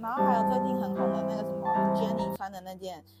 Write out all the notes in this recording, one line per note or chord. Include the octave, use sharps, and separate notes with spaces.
G#2 E3 G3 C4 A5
G#2 E3 G3 C4
A5
G#2 E3 G3 C4 A#5
A#5
A#5